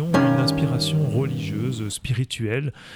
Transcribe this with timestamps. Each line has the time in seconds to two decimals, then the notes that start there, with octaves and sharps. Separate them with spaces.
0.14 G2 D#3 C#4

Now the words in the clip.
ont une inspiration religieuse, spirituelle,